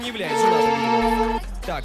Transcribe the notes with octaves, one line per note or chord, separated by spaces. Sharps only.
A#3 A4